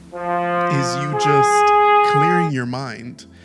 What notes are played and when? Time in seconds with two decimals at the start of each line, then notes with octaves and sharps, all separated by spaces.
0.13 F3
1.13 G#4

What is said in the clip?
is you just clearing your mind.